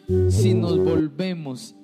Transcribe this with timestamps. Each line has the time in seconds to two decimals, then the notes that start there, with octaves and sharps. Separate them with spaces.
0.09 F#2 F#4
0.37 A2 A4
0.41 F#4
0.67 F#2 F#4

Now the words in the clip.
si nos volvemos